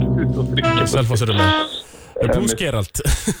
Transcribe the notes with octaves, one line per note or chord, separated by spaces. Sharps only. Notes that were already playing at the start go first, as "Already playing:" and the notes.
Already playing: C2 B2 G3
E4
D#4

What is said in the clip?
23. Selfoss eru með. Plus Gerald.